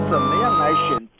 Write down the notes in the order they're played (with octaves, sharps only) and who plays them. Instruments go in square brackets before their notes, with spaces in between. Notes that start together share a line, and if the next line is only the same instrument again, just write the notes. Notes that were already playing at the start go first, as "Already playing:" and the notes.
Already playing: [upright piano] G1 G2 G#3
[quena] D#6
D6
D#6